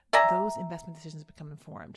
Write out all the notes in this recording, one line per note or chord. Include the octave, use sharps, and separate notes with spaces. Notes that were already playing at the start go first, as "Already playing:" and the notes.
D5 E5 G#5 A#5